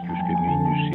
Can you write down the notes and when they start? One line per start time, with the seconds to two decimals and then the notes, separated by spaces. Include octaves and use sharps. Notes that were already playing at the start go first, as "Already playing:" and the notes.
Already playing: F2 G5
0.09 A5
0.19 F2 G#5
0.35 G#5
0.47 D3 A5
0.65 A5
0.74 D3